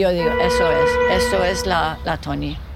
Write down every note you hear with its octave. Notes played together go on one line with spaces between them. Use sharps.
A#3 B4